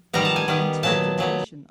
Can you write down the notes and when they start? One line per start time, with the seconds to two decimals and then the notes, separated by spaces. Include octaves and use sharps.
0.13 D#3 G3 B3 A#5
0.25 A5
0.36 G#5
0.48 D#3 G3 B3
0.83 A#2 F#3 B3 A5
1.18 A#2 F#3 B3